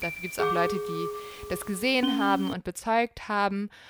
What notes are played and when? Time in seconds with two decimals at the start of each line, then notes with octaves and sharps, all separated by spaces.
0.02 D7
0.39 G#4 D6
2.03 C#4 G7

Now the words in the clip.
Dafür gibt es auch Leute, die das gesehen haben und bezeugt haben.